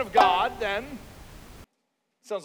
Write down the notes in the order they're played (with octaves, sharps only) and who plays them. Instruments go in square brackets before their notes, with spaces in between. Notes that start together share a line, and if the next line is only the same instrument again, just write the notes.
[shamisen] G4 F#5